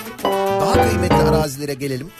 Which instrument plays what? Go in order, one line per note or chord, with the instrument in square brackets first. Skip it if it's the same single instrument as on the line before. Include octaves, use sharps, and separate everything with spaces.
[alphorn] G3 [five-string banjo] B5
[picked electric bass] F2 A2 F3 [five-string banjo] B3 G5
[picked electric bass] C2 D3 G#3 [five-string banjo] G#4 D5 A#5 [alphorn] A#4